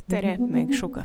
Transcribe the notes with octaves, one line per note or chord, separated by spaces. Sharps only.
F#3
G#3
B3
B3
C#4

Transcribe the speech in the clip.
terep, meg sok a